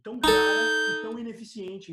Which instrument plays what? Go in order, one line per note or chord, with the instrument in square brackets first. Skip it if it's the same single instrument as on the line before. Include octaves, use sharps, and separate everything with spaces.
[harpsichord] D#4 A4 [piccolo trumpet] G6